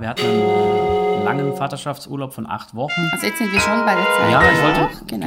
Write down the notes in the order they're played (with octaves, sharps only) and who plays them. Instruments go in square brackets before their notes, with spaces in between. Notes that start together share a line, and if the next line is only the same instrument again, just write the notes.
[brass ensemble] F3 F#3 [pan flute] G#4
[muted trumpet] F5
E4
[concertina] G#3 A#4 [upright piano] D#7
[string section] B4 [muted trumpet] F5
[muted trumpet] A4 [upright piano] A#6